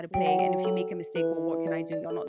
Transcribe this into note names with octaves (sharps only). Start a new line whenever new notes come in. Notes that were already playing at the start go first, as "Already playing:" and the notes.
F#3 G5
F#5
G5
A4
E3 B4
D5
D5
A4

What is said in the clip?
to play. And if you make a mistake, well, what can I do? You're not